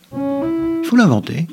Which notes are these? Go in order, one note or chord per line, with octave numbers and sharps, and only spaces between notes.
C#4
E4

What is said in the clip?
Il faut l'inventer.